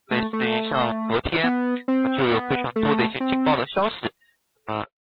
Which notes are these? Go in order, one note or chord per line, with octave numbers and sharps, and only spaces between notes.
A3
A3
B3
C4
B3
A3
C4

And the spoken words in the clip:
类似于像昨天，就有非常多的一些劲爆的消息。那么